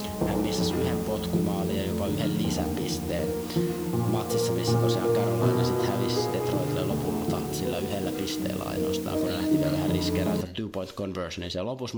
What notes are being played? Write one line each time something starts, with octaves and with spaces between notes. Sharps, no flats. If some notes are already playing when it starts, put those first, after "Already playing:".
Already playing: B1 G#3
B1
F2
F1
F3
F1
D3
D#2
F3
A#3
F3
A#2
A#3
A#2
A#3
B2
F4
G#4
D3
D2
F#3
B3
D#3
F#2
A#3
D#4
D3
F2
G#3